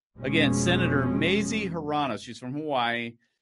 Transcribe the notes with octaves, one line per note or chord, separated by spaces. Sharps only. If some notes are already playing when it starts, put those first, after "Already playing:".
F1 B2 F3 G#3 C#4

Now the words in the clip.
Again, Senator Mazie Hirono, she's from Hawaii,